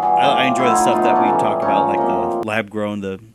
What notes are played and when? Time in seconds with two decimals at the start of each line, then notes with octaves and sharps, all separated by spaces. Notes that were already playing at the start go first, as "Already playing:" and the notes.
Already playing: E3 G3 F#4 G#4
0.24 A2 F3 F4 G4
0.59 A2 F#3 E4 F#4
0.71 D#4 F4
0.93 B2 F#3 D#4 F4
1.04 D4 E4
1.16 C#4 D#4
1.27 A2 E3 G3
1.62 G#2 F3 C#4 D#4
1.97 C3 F3 A#3